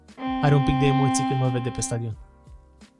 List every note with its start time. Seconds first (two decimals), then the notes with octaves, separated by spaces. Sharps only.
0.19 C4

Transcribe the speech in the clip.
are un pic de emoții când mă vede pe stadion.